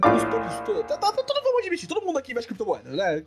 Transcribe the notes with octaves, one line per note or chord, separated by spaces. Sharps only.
A#1 A2 F4 D5 D6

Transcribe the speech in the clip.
Todos, todos, todos tá, tá, todo mundo investir. Todo mundo aqui investe criptomoeda, né?